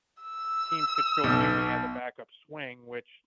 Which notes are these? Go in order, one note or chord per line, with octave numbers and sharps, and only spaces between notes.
E6
B1